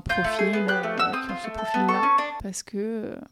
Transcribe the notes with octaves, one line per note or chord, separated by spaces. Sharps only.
F4 G6
A3
G#4
B3
G4 F#6
A3
F#4 E6
C4 D#6
F4
A3
A4
B3
A4 C#6
C#4
D4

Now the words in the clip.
profil, qui ont ce profil-là, parce que